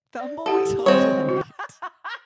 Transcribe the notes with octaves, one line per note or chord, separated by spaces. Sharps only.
D5
E4 G4 A4 F#5
D#3 G3 G#3 C4 C#5
E4 F#4